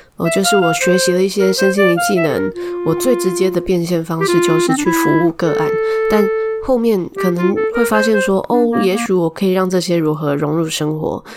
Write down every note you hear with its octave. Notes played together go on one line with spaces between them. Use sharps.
E5
F5
F5
C5
A#4
C5
D5
F5
E5
A4
A#4
F4
G4
F4
C4
D4
E4
A4
G4
F4
A4
A#4
C5
C5
D4
A#3
A#3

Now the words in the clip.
哦，就是我学习了一些身心灵技能，我最直接的变现方式就是去服务个案。但后面可能会发现说，哦，也许我可以让这些如何融入生活。